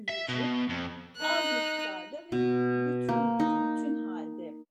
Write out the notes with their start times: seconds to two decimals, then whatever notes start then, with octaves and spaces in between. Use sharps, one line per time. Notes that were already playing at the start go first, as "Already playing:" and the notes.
0.09 E5
0.28 B2
0.69 F2
1.17 D#4 F#6
2.32 B2
3.09 A#3
3.40 D#4